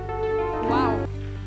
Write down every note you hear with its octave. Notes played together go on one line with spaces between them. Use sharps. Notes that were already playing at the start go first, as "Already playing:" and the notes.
Already playing: F#4
A4
A4
F4
D#4
C#4
C#4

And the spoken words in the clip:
Вау!